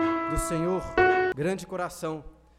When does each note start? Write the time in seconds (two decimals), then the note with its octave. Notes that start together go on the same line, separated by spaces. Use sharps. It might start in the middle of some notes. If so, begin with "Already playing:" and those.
Already playing: E4
0.98 F#4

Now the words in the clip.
do Senhor Grande Coração,